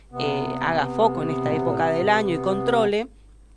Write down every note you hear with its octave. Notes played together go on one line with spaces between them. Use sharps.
C3 B3